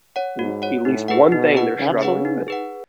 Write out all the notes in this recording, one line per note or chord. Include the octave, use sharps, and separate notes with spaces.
C#5 F#5
G#2 F#4
C#5 F#5
A2 D#4
G#4 B4 F#5
B2 D#4
G#4 B4 F#5
C#3 D#4
G#4 B4 F#5
D#4
G#4 B4 F#5